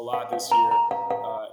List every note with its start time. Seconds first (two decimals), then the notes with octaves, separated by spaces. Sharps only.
0.13 F5
0.33 F5
0.52 A#5
0.71 A#5
0.91 F5
1.10 F5